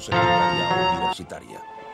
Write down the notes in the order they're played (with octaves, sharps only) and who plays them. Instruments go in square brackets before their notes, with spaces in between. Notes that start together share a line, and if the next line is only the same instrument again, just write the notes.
[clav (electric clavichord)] F3 A4 F5 [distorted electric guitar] A#5
[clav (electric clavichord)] F#3